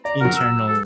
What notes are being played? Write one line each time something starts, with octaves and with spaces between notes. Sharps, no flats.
D5 A#5
F#3 F#4 A#4
E6
A4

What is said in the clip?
Internal.